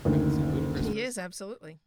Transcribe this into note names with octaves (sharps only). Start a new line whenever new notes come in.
F#1 D2 D#3